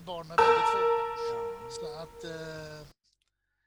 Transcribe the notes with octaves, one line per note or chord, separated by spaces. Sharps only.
A#4 A5 A#5 E6